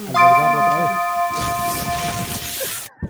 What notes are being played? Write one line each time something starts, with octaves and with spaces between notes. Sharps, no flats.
F5 C6 D#6 A6 D7